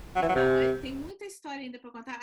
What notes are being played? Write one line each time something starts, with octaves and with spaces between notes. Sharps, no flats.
F#3
E3
F#3
C3